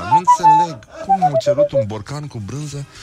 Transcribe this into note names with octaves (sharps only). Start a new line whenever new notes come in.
A5
B5
A5
G5
F#5
E5
D5
D5
C#5